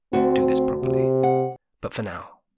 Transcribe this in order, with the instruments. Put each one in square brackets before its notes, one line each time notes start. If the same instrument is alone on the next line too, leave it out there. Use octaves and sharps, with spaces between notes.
[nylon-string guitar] D2 F#4 [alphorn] C4
[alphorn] C3
[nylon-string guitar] F#5